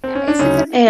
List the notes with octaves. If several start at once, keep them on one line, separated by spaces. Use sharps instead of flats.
C4
C#4
D4
D2 C#3 F#3 C#4 D#4